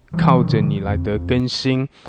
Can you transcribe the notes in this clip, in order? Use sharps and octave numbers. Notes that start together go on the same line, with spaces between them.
E3 G3
D3 F3
F2
F2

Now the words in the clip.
靠着你来得更新，